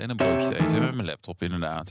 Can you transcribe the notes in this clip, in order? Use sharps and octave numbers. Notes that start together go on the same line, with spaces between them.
C3 G4 C#5 E5
D#3 E3 A3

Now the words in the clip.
en een broodje te eten met mijn laptop inderdaad.